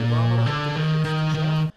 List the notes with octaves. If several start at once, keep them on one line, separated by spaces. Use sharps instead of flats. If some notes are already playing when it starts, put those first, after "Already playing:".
Already playing: A#2
D3
D#3
D#3
D#3